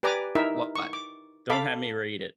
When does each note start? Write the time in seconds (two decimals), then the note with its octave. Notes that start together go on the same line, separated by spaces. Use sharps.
0.03 G4 B4 D5 G#5 A#5 D6
0.35 D#4 E4 A#4 E5
0.76 C#6
0.93 D6
1.50 A4 F5 B5 D6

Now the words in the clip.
what? Don't have me read it.